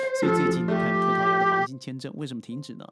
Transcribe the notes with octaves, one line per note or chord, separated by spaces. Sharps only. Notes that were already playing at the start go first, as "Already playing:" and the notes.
Already playing: C5
F3 A4
F3
A3 G4